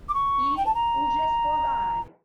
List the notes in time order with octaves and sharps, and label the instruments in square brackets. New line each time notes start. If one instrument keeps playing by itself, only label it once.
[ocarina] D6
C#6
G5
A5
A#5